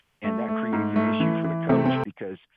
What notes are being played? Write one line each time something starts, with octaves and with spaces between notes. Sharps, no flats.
A3
A3
G#2
A3
E3
E3
C3 A3 C4
C4